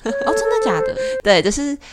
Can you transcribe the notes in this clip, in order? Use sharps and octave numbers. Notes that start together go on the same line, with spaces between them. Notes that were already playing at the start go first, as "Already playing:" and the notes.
C#5
A4
A4
C5
C5
C5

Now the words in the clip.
哦，真的假的？对，就是